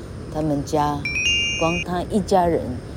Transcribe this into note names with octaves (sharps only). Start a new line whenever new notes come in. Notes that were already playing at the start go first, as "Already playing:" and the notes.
D7
D#7
F7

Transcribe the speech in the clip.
他们家，光他一家人，